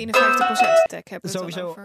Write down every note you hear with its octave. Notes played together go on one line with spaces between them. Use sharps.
B3 C5 E6
F#4
F#4 E5